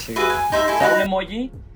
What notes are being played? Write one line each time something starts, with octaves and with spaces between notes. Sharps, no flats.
F#4 G#4 B4 E5
G#5
D#4 C5 E5
E4 A4 G#5
D#4 F#4 F#5 B5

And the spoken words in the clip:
Sí, güey. O sea, un emoji,